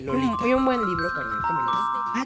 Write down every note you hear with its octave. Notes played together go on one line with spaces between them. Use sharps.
C6
C6
D6
E6
E6
F6
G6
F6
E6
A#5
C6
D6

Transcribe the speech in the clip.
Lolita. Y un buen libro también, como yo. Ah,